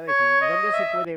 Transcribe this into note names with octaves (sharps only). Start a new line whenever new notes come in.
C#5
D#5
E5